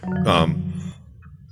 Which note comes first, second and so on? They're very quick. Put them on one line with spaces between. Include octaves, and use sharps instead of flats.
F#3 F#2 D3 F3